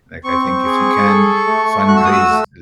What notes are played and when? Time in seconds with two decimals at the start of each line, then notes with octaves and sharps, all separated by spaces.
0.24 C4 C#6
0.65 G#4
1.06 A4
1.47 A3
1.88 F#4 F#6
1.96 E6
2.05 D#6
2.12 E6
2.29 A3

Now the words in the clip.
Like I think if you can fundraise